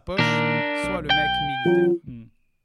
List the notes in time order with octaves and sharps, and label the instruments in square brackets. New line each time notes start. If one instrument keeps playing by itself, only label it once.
[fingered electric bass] A#2 D#3 A#3 [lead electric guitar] D4 A#4
[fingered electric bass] B1
[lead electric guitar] G5
[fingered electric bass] E3 F#3 C#4 [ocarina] F4